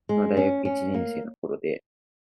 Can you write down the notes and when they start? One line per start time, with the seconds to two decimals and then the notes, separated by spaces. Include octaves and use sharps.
0.09 G#3
0.37 C#4
0.65 C#4
0.94 A#3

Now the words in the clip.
まあ大学1年生の頃で、